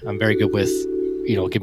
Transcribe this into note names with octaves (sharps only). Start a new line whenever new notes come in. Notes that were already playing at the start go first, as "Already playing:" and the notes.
F#4 A4
E4 G4
D4 F#4
E4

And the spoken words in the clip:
I'm very good with you know, give